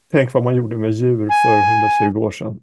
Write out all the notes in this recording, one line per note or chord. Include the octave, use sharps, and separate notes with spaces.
G#5